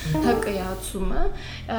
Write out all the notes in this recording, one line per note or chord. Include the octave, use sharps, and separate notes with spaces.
D#3
D#4
G4
A4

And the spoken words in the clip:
հկայացումը